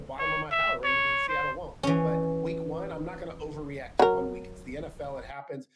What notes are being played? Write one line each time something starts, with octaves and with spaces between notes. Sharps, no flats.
C#5
E5
C#5
C5
E3 C#4
F#3 A#4